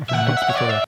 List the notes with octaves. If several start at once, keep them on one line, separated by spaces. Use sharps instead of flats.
E5
F#5
F#5
E5
F#5
C#5
D5
E5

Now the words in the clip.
Mm, jag skulle tro det.